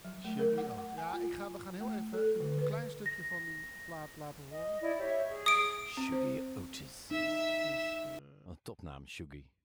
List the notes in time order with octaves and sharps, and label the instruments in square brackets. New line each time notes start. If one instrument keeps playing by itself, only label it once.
[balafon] F#3
A3
A#4
F#5
F#5
G#5
F4
A3
A4
D3
B4
[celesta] A#6
[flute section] D#5
E4 D5 D#5
G4 C#5 E5
G#4
[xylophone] D#6 D7
[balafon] C4
C5
[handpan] D#4 [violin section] E5